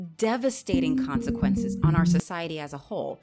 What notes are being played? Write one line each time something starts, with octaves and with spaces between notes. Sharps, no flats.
C4
A#3
A#3
G3
A#3
D#3
F3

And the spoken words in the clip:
devastating consequences on our society as a whole.